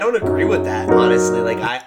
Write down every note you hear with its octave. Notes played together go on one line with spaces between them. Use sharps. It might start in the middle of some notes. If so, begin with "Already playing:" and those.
F#2 F#3 D#4
F#3 D#4 F#4 A#4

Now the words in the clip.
don't agree with that honestly. Like I